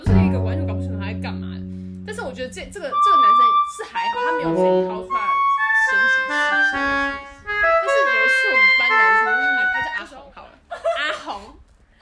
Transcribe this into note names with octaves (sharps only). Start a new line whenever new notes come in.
F#2 F#3
D6
A#5
B4
E3
F#3
C#6
A5
C5
D4
G5
C#4
G#4
E5
C#5
C5
C6
A4
F#5
A#5